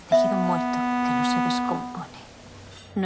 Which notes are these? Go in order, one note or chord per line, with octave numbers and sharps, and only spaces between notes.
B3 E5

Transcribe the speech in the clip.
tejido muerto que no se descompone. No